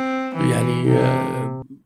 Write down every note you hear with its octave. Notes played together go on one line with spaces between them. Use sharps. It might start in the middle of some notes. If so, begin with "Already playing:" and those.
Already playing: C4
E3
C3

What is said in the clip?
يعني آه،